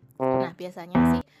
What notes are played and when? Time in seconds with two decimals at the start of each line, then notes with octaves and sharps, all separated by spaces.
0.20 C3
0.95 E2